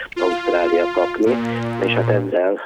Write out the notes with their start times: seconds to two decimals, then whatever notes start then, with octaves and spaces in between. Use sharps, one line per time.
0.16 F4
1.26 A#2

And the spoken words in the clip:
Ausztrália kapni, és hát ezzel